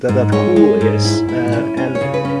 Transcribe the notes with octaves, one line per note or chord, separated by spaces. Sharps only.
G#2
G#3 C#5
G#3
G#2
E4
E4
C#4
C#4
C#5
C#3
B4
C#4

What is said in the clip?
Dat dat cool is. Eh, Ja, en ja.